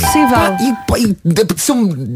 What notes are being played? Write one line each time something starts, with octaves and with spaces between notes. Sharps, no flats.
G5 B5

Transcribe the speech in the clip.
possível? Pá, e, pá, e apeteceu-me